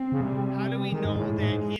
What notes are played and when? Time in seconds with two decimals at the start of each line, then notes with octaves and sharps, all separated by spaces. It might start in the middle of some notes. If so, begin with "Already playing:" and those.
Already playing: C4
0.12 C#3
0.21 C3 G3
0.92 D#3 G#3
1.05 G#2
1.16 A2
1.39 G#2